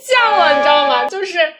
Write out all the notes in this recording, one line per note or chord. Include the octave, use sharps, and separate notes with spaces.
D5 G#5